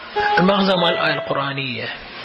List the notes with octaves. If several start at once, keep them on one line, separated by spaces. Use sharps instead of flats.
G#4
E5